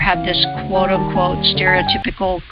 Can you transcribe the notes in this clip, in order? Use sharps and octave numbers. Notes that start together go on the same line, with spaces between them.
E3 F5
C#3
F#5
D2
G3 G5
D#3 A5
D#2 G#5
G3
D3
A5
G2 G#5
G5